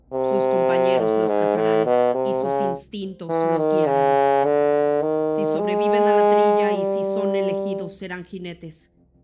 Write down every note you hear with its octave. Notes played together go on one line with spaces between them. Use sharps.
C3
A2
G#2
A2
B2
C3
C#3
E3
D#3
C#3
D3
D#3
G#3
G3